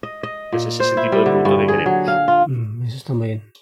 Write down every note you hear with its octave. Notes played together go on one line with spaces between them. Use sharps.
D#5
D#5
A#2
C5
E4
G3
D3
G2
G#4
F#3
F5
F4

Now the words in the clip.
Entonces ese es el tipo de producto que queremos. Mm, eso está muy bien.